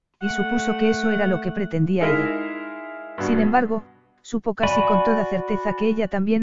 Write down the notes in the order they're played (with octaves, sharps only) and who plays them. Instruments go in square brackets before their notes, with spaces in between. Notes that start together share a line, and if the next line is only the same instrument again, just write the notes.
[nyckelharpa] A3 F#5
[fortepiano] G#3 D#4 E4 A#4 E5 F5
G2 B2
[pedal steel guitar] F#4 D5 G#5 B5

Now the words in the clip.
y supuso que eso era lo que pretendía ella. Sin embargo, supo casi con toda certeza que ella también